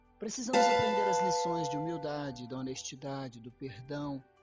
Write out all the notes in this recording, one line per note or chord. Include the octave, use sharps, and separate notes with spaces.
B4 F5 A5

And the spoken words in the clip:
precisamos aprender as lições de humildade, da honestidade, do perdão